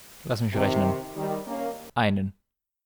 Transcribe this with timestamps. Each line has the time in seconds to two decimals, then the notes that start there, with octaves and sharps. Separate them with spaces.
0.54 C3 D#3
1.16 D#3 G3
1.46 A#3 C#4